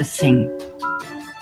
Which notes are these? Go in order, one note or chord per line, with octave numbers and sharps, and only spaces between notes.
D4 F#4 C#5
B5 E6 F6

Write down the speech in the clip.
a thing.